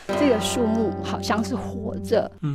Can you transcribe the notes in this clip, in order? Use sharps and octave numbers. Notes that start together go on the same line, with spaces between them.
F#2 F3 G3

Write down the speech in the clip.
这个树木好像是活着